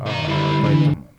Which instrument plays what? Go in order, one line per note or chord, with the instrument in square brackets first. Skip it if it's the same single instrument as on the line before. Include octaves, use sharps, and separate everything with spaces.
[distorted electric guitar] D#3 A#5
[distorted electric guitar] D3 G3 [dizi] E4
[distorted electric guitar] E2 E3 [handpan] D3